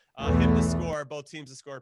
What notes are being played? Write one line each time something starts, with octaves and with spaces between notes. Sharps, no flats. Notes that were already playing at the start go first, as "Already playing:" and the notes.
B1 E2 E3 A3